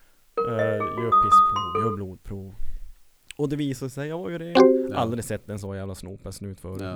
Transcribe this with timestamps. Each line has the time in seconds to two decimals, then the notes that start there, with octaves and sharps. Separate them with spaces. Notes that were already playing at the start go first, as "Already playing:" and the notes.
0.37 A#4
0.59 D#5
0.80 G#4
0.98 F#4
1.12 D#6
1.32 D#6
1.56 C6
1.75 A4
4.55 C4 F#4 G4 C5